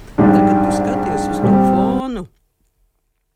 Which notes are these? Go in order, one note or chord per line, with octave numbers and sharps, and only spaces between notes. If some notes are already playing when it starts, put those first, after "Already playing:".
A#1 G#2 G3 D4 G4
A#2 G3 C4 G4